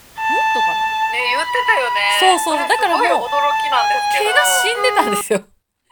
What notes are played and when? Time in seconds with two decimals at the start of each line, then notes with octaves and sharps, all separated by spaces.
0.19 A5
1.22 B5
2.24 A5
3.25 A5
3.76 G#5
4.28 F#5
4.79 G#4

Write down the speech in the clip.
もっとかな？ね言ってたよね。そうそう。れだからもう驚きなんですけど。毛が死んでたんですよ。